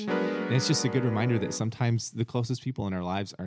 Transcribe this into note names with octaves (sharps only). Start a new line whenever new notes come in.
F#3 G#3 B3 D4 A#4 B4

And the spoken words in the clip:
And it's just a good reminder that sometimes the closest people in our lives are